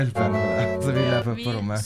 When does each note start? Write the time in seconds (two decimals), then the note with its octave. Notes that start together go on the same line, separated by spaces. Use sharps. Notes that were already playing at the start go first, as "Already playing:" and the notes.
0.15 F#2 A3 C#5 F5
0.32 E5
0.95 B4 D5